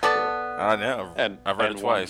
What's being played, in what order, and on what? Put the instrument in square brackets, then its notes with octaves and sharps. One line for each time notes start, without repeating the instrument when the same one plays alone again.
[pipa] B3 A4 D5 A5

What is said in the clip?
So I know. and I've read and it twice.